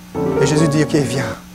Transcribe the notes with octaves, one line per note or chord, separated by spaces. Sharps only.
F2 D3 A3 C#4 A4
G4
A4
A#4
A#4
A#2 A3 C#4 C#5
C#3 F3 A#3